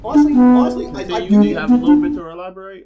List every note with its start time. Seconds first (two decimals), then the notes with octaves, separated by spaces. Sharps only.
0.14 D4
0.34 B3
1.29 G#3
1.68 B3
1.86 D4